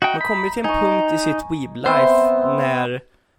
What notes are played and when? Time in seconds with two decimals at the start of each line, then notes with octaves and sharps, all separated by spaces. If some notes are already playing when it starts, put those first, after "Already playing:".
0.02 D#4 F#4 G5
0.21 B5
0.64 D#4 G#5 C#6
1.86 B3 C4 C5 E5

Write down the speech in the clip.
Man kommer ju till en punkt i sitt weeb-life när